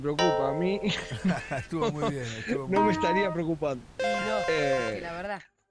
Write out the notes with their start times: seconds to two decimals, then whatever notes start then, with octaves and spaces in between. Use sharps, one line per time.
0.19 A4 C5 D#5 G5 A#5 B5
2.76 D#4
4.00 C5 F5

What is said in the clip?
preocupa. A mí estuvo muy bien, estuvo muy no me bien. estaría preocupando. Y no, Eh, es que la verdad.